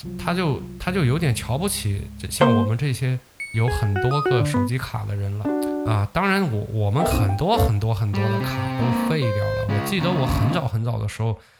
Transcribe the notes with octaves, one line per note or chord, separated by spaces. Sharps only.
C2 F3 F#3
C#2 G#2
A#3 C5
C#7
G#4
F#4
D#6
F#4
D3
B3
D4 F#4
A#3 B3 A4 D#5 E5 G5
A#1 D#3 C4 D#7
G5
A3 B3 C#4 F5
G3
C3
A#3 C4
C5
C#3 G#3
D#2 C#3